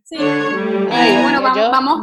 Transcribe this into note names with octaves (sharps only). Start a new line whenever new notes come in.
D3 D4 C#5
G3 A3
E3 B3 G#5 A#5